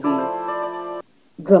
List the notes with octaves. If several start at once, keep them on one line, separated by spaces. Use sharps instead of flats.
F3 A3 E4 D5
C5
D5
D5